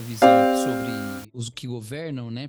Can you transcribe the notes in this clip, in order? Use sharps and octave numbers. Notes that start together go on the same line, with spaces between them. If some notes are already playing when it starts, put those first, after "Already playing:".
C4 G4 D5 F5